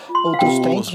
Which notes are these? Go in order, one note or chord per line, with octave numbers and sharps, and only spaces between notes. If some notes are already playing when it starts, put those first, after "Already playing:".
Already playing: G#4
F4
C6
B4
F5
G5
F4